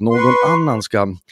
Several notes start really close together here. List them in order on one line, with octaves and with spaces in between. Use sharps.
C6 B4 C#6